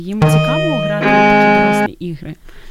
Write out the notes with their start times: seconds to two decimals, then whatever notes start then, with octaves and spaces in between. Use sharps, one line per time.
0.22 D#3 D#5
1.00 G#3 C4